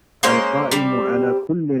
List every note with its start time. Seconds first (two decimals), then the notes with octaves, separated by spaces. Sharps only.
0.23 G#3 A#3 C#4 C5
0.71 G3 C4